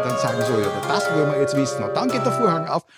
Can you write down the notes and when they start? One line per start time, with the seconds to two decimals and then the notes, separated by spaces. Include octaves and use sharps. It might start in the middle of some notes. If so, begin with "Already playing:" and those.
Already playing: C#3 F3 G#3
0.10 C#5
0.27 C5
0.41 G4
0.45 C#3 F3 G#3 G#4
0.64 G4
0.83 F4
1.00 C#3 G3
1.55 C#3 G3
2.09 C3 G3 E4